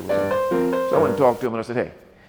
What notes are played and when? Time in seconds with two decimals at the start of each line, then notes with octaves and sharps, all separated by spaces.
0.09 G2 D5
0.31 C5
0.51 F3 C4 A#4
0.73 C5
0.93 G2 A#4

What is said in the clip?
was in. So I went and talked to him and I said, hey,